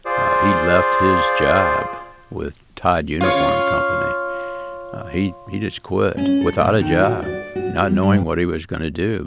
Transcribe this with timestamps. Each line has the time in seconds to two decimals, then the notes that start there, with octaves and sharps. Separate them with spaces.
0.05 F4 G#4 C5 D5
3.21 F4 C#5
6.17 C#4
6.41 A4
6.61 A#2
6.80 D#3
7.00 F#4
7.22 D5
7.56 F#4
7.88 G3
8.03 G2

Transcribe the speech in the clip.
Uh, he left his job with Todd Uniform Company. Uh, he he just quit without a job, not knowing what he was going to do.